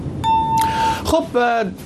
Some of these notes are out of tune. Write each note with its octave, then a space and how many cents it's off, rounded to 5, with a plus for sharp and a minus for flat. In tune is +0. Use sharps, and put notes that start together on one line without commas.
A5 +30